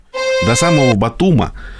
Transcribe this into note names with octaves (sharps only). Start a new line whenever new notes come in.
C5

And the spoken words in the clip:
До самого Батума